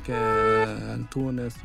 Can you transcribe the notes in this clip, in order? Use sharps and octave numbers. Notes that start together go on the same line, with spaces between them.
A4